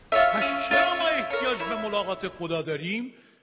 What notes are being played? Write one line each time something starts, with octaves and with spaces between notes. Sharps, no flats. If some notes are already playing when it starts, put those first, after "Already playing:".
F4 C#5 E5
C#4
F4 C#5 E5
E4
A#4 C#5
E4